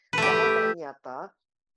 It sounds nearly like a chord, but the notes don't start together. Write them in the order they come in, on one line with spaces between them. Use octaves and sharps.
B4 A3 G4